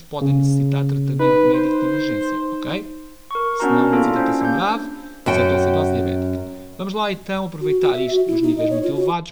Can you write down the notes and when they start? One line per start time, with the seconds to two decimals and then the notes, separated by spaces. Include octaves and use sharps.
0.21 C#3
1.19 D#4 B4
1.54 C5
3.31 A#4 C#6
3.60 B3 C#4 D4 F#4 A#4 A#5
3.92 A#3 D4 E4 F4 A4
4.16 C#4 D4 C5
4.41 A#3 G4 G6
5.26 F#2 F#4 G5
7.61 F#4
7.81 F#4
7.93 E5
8.10 F#4
8.27 E4
8.43 D#4
8.58 D#5
8.70 C#5
8.83 F4
8.96 F#4